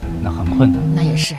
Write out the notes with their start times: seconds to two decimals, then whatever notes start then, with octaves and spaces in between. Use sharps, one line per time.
0.02 E2
0.46 C4
0.74 D#3